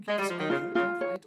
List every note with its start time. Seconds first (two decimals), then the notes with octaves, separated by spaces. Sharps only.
0.08 G#3
0.19 G3
0.30 F3
0.39 D#3
0.50 C#3 F4
0.75 C#3 F4
1.01 C#5